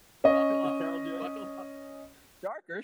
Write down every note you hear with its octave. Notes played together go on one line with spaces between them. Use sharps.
C#4 D#5